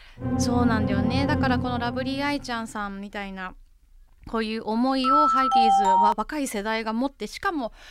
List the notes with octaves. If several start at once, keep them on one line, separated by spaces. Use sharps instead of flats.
F1 F#2 B2 B3 C4
E6
G5
A#5